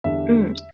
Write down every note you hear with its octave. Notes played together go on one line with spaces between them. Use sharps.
E2 D3 G3 D4 E5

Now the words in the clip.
嗯，